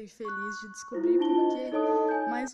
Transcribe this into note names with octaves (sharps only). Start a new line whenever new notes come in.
C#6 F#6
E4 F4 C5
D4 E4 F4 A5 G7
D#5
D#4 A4 C#5 D#5 A5 D#6
G#5 G6